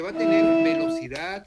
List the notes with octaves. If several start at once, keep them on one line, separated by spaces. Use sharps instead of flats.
E4 E5